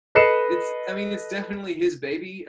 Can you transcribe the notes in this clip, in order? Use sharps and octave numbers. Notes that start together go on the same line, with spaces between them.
A4 B4 D#5 C7 C#7 E7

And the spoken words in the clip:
it's I mean it's definitely his baby.